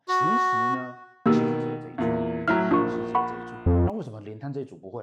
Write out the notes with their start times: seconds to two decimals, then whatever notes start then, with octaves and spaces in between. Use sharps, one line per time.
0.09 F#4
1.26 B2 D#3 A#3 G4 E6
1.98 E2 A#2
2.48 A2 F#3 E4 A#5 F6
2.71 A#1 D4 F4 C#6
3.15 F#5 B5 C#6
3.66 F2